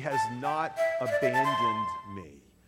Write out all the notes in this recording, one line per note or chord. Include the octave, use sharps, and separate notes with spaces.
A5
G5
E5
E5
D5
E5
A5
C6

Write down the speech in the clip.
has not abandoned me.